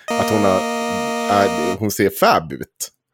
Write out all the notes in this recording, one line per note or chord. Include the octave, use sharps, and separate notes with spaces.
A#3 D#5